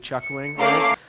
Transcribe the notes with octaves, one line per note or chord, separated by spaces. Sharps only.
C#7
A3 A#3 C#4 A#4 D6 C7